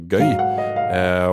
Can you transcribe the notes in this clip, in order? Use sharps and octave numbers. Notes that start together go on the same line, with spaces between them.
G#2 F#3 F5
F#5
D#5
F5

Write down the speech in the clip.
gøy eh,